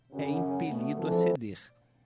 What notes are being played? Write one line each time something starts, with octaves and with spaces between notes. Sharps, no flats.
F#2 C#3
G2 B2 A3
D3 E3 F3 C4 A4